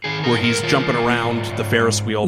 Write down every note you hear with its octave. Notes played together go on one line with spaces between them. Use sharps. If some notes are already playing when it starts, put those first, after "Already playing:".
D#3 G#4
A#4
G#2
A#4
D#3 F4
A#3
G#2
G#2
G#2